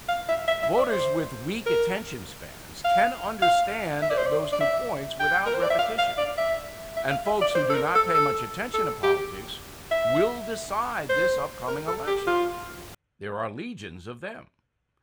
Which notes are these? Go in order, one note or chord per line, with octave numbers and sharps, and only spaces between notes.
F5
E5
E5
E5
D5
C5
A#4
F5
F5
E5
D5
C5
D5
D5
E5
G5
A#4
C5
D5
E5
F5
F5
D5
E5
E5
F5
E5
D5
C5
A4
A#4
A4
A4
A4
G4
E5
C5
A#4
A4
G4
F4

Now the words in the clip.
Voters with weak attention spans can understand those two points without repetition. And folks who do not pay much attention to politics will decide this upcoming election. There are legions of them.